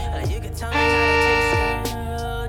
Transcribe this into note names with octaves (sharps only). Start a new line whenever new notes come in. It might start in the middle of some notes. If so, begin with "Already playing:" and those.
D4 A#4